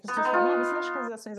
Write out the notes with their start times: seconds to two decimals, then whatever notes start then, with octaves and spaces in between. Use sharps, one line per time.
0.08 B3
0.17 D#4
0.25 B3
0.34 F4